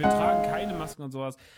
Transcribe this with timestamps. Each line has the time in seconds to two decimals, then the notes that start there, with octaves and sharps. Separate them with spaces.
0.03 G#3 F#5
0.24 F5